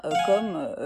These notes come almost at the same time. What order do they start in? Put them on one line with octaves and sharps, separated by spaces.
F5 F#5 G#5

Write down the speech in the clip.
euh, comme